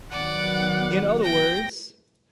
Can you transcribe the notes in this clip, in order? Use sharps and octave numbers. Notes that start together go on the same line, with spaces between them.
D#3 F#3 B3 D5 F#5
G5 A#6